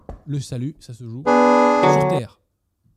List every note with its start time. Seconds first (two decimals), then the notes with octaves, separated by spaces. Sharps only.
1.26 B3 D4 G#4 B4
1.83 D3 F#3